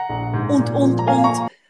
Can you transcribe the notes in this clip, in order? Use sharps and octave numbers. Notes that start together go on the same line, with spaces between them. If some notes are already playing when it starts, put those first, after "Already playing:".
Already playing: F#5 A#5
A#1
G#2
A#2
F3
A#5
A#3 F5 G#5
A#5 C#6